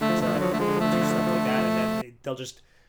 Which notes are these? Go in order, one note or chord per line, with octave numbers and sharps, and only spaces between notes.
D3 A3
F3
D3
A3
F3
D3
F3 F#3
D3 A3
F3 G#3
D3
F3
D3 A3
F3
D3
F3
D3
F3
D3
F3